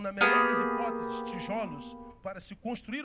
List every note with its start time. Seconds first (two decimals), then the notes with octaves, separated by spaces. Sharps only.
0.21 A#3 B3 G4 G#4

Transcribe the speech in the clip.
na melhor das hipóteses, tijolos para se construir